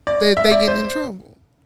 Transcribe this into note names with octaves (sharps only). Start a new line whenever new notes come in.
D5
E5
D5
C5